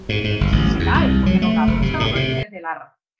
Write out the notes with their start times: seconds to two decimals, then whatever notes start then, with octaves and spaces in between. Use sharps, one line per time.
0.09 G#2
0.24 G#2
0.41 G1
0.52 A1
0.79 E2
0.94 C2
1.26 F#3
1.42 A3
1.67 F#1
1.82 C3
2.00 A2
2.15 C3